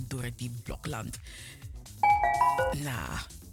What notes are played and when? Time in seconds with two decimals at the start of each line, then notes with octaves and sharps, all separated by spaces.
2.03 G#5
2.23 F5
2.41 B5
2.58 C5